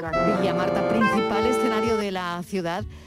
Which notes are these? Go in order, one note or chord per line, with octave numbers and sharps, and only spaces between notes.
E2 C3 F3 E5
D5
A2 G3 C5
G4
A4
A4